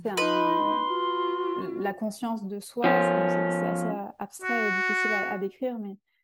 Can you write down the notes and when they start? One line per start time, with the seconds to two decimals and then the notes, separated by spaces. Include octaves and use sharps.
0.17 D#4 B4 D#5 C6
0.87 F4 F#4
2.84 F3 C#4
4.42 F#4